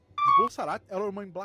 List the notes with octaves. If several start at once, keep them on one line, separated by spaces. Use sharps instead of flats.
D6
C#6